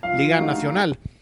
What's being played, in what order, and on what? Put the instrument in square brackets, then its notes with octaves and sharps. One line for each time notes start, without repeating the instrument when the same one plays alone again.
[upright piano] F3 [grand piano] F5
[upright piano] A3 D#4 F#4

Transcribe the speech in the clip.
Liga Nacional,